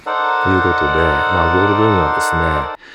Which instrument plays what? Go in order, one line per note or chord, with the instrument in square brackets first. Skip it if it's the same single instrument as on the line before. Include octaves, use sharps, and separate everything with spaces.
[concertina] D#4 A4 A#4 C5 D5 F#5